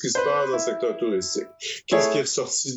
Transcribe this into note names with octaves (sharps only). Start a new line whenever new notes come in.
B4 C5
E4
A3 E4 G#4 C#5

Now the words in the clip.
qui se passe dans le secteur touristique? Qu'est-ce qui est ressorti